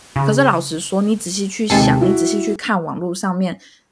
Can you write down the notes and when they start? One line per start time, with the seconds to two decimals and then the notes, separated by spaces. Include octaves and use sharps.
0.16 C#3
1.70 D#2 C3 G#3 G#4 A4
2.01 E4 F#4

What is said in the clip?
可是老实说，你仔细去想，你仔细去看网络上面，